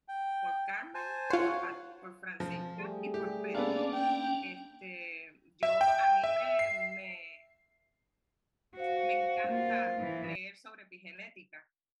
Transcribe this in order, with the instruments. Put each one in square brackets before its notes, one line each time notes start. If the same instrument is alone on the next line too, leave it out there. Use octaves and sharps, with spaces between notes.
[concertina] G5
C5 G#5 A5
[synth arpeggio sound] F4 C5 [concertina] C#5 F#5
[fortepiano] F3
[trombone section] G3 A3 G#4
[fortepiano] G4
[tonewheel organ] A#3 C#4 D4 [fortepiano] B3 A4 F5 [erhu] D5
[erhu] G5
[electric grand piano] E5
G5
E5
C7
[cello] F#4 [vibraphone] C5 F5
[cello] A#3 F4
E3